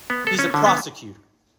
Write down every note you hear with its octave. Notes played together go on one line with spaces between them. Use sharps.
B3
A4
C#4
D3
B3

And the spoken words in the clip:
he's a prosecutor.